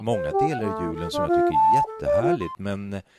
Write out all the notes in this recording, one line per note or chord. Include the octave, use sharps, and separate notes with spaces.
C5
G4
F#5
A3
A4
D4
F4
A5
A4
D5
F4
C6